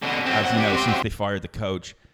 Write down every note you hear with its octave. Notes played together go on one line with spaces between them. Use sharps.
B2 D3
F#3 C4
F#5
D4 G4
C4 C6
F#4 E5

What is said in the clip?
as you know, since they fired the coach,